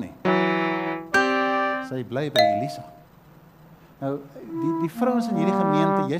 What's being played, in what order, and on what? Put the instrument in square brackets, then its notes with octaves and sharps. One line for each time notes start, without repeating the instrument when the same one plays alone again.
[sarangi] E3 [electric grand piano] F#3
[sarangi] C4 [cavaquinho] G4 [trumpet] D5 [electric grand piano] G6
[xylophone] D#5 F5
[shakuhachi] E4
A#3
[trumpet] G3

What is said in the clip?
nie. Sy bly by Elisa. Nou die die vrouens in hierdie gemeente, jy